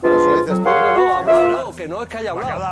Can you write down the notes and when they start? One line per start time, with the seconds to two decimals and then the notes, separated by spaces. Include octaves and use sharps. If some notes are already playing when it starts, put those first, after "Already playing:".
0.04 F3 G#3 B3 D4 F4
0.50 F2 F#3
0.66 G#4 A#4 C#5 F5 F#5 C6
0.96 F#4
1.28 F4 E5